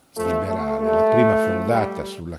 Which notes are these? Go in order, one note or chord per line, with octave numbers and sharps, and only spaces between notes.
G2 F3 A3
A3
A#2 G3 A3
A2 F3
G3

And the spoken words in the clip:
liberale, la prima fondata sulla